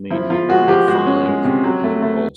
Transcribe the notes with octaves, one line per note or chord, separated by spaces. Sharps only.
F3 E4
F3 F4
G#3 F#4
F3 G4
G#3 F#4
C#4
G#3
C3
F#3
A3
A3